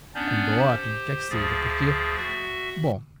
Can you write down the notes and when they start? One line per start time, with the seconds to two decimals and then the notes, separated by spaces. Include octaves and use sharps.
0.15 B3 C#4 D4 D5 G6
0.56 G4 C5
1.30 D2 F3 G#4 A6
2.18 F#4 E5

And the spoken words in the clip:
com doping, o que quer que seja, porque, bom,